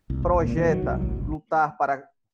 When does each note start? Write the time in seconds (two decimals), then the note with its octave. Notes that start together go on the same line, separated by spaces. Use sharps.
0.10 C2
0.23 G#1
0.42 A#2
0.57 D#3
0.69 F#3
0.82 C2
1.02 A1
1.16 G1